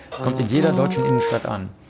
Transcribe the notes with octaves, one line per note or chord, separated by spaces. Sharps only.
C3
F#3
A#4